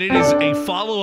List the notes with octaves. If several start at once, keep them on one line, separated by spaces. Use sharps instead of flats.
C4
A4
D5
D4